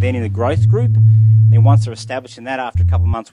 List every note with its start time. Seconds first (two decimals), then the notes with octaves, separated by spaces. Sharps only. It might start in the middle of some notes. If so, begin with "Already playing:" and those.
Already playing: G2
0.57 A2
0.71 A#2
0.86 A2
2.75 F2